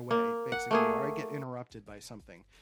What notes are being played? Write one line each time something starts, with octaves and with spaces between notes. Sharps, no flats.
A#3
F#5
A3 A#3 G#4